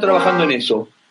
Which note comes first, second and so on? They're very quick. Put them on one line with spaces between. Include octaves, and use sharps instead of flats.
A#4 C#4 B3 C5 G4